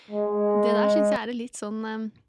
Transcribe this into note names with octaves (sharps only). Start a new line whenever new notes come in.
G#3